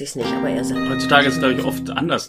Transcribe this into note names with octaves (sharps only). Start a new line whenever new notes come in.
E2 C3 A#3 G4
D#5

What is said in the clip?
ich es nicht, aber er selber. Heutzutage ist es, glaube ich, oft anders,